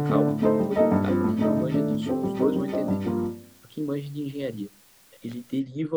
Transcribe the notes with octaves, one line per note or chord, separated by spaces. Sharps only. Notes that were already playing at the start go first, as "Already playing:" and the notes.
Already playing: D3
A3 D4
A2
A3 D#4 A4 C5
G3
A#3 D#4 A4 D#5
G2
F3 C4
A2
A3 D#4 A4 D#5
D#3
A3 D4
A2
A3 C4 G4
G3
C4 D#4 G4 A#4
G3
D4 G4 C5 D#5
G2
F3 A#3 F4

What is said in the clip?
cálculo e vou explicar para quem não manja disso. Os dois vão entender. Para quem manja de engenharia, ele deriva